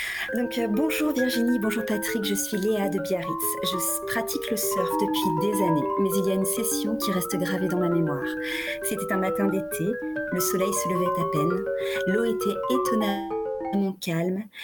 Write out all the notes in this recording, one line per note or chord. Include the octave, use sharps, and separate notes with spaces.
G#6
C5 G6
E4
E4
A4
C5
E4
C5 G#6
E4 G6
E4 G6
G#4 F#6
C5 G#6
E4 G6
A4 F#6
D4 F6
F#6
C#5
F4 G6
A4
G6
D4
C#5 F6
E4
C#6
E4 C6
G#4 C6
C#5
C#6
E4 D6
D5
G4
G4
A#4
D5
G4
C6
B4 C#6
D#4 A#5
A5
D#4
B5
F#4 A#5
B4 B5
D#4 B5
A#5
D5 B5
G4 B5
C6
G4
B4
D5
G4
A#4
D4
C#5
F4 D6
A#4 D#6
E6
D4
B4 F6
D#4 G6
F6
D5 E6
F#4 F6
B4 G6
D#4 G#6
B4 G6
E4
D5
G4 G6
B4 E6
E4 E6
B4 E6
D#4
F6
D5
G#4 G6
B4
G#6
D#4
D5 G6
F#4 F#6
E6
F#4 D#6
A#4 C#6
C6
D5
C6
F#4 C#6
C#5 C6
G4 C#6
G4 D6
A#4 F6
C#5
G4
C#5 F#6
F#4 F#6
F6
F#4
A#4 E6
C#5
C6
F#4 D6
C5 C#6
E4 G#5
G5
E4
A4 G#5
C5
E4 G5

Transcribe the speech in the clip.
Donc euh, bonjour Virginie, bonjour Patrick, je suis Léa de Biarritz. Je pratique le surf depuis des années, mais il y a une session qui reste gravée dans ma mémoire. C'était un matin d'été, le soleil se levait à peine, l'eau était étonnamment calme